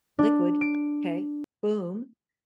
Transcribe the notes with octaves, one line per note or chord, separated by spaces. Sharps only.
D4
D7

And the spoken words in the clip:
liquid, okay, boom.